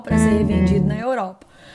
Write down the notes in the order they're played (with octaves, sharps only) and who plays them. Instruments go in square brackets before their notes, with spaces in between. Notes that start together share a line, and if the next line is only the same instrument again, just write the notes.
[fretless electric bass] E2 E3 [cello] A3
[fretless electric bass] E2 E3
D3
[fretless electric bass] E2 E3 [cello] F#3
[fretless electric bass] E3
D2 D3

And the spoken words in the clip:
para ser revendido na Europa.